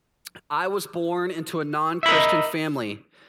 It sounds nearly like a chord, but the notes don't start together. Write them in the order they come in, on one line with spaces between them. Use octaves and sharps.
E5 B5 A#4 D#5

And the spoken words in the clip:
I was born into a non Christian family.